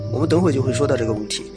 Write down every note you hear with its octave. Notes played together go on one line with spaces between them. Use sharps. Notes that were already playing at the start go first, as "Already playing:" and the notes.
Already playing: G#2 D5
A#2
F3
A#2
A#2
F#2 D#5
F#2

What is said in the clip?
我们等会就会说到这个问题。